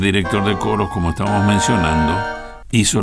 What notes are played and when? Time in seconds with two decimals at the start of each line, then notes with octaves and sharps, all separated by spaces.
0.24 C4 E4 C5 C#5 G5
0.37 A3 B3 G4
0.62 G#5 C#6
1.25 A#3 D#4 D5 F#5 G5 F6